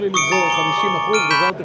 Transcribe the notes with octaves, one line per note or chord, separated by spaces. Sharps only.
C#6 D#6 C#7 D7
G#5 A#5 A6
D6 C#7 G7
C#6
F6 D7 D#7
B5 C#6 G6 B6 E7